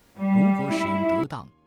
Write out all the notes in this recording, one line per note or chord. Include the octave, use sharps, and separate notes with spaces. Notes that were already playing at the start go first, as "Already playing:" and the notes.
G3
E4